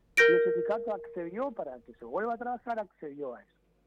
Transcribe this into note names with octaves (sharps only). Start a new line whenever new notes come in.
A#4 G6 A#6 D7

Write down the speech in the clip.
y el sindicato accedió para que se vuelva a trabajar, accedió a eso.